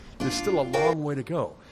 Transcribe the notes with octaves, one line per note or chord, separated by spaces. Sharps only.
D4 F4
F#4 A#4 D5 F5 G5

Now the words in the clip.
There's still a long way to go.